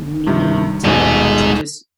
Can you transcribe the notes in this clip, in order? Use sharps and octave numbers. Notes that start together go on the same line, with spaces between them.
G2 C3 D#3
D#1 B2 G#3 D#4 G#5